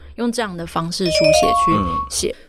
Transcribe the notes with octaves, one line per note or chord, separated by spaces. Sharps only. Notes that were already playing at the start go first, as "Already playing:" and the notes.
D#5
D5
D#5
F5
C#6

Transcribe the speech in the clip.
用这样的方式书写去写？